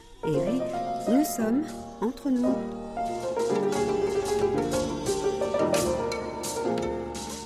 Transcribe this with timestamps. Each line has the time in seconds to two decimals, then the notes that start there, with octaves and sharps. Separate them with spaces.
0.23 A#4
0.34 C3 F3 C4 C5
0.47 D5
0.60 D#5
0.73 F5
0.87 F5
1.07 D#5
1.13 F5
1.39 A#2 G3 A#3
2.44 A#2 G3 A#3 D#5
2.97 F5
3.23 C5
3.36 A#4
3.49 D3 G3 A#3 G#4
3.63 G4
3.75 G#4
3.88 G4
4.01 G4
4.15 G4
4.28 G#4
4.41 G4
4.54 D3 F3 A#3
4.72 C5
5.07 G4
5.24 G4
5.41 D5
5.54 D5
5.59 F2 C3 D#3 G3 D#5
5.73 D5
5.86 C5
5.99 A#4
6.56 A#4
6.64 A#2 F3 C4 G#4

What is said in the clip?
et oui, nous sommes entre nous.